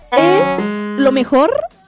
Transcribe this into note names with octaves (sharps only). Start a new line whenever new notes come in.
B3
D#3 C#4
F#3
G#3